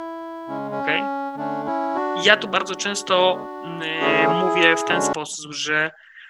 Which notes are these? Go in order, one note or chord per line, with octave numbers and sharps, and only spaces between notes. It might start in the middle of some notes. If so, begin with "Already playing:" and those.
Already playing: E4
C#3 G#3 C#4
C#4
D3 A3 C#4 D4
C#4 E4
D4 F#4
C#3 F#3 B3
D3 G#3 B3
D3 A3 C#4 E4 G#4
D3 G#3 C#4 D4 F#4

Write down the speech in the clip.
Ok? Ja tu bardzo często mm, mówię w ten sposób, że